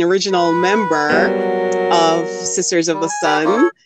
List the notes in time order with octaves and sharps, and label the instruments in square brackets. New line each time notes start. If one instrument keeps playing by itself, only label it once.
[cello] B4
[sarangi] F#3 [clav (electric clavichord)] G3 B3 [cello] A#4
[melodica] G3
G#5
G4 B4 D5 G#5
A#3 C#4 D#4 F4
A4 C#5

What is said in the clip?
original member of Sisters of the Sun,